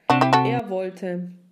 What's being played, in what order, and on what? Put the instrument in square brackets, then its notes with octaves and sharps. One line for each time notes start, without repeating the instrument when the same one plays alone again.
[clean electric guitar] C3 C4 [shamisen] D4 F#4
[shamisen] E4 G4
F#4 A4